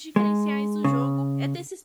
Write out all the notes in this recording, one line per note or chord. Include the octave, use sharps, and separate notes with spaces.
G#3
C#3